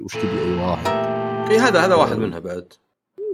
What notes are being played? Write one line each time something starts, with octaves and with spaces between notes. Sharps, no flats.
A#2 E3 A4
A3 B3 G4 A#4 E5